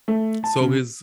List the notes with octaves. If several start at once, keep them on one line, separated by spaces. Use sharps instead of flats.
A3
A5
C#3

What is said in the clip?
So his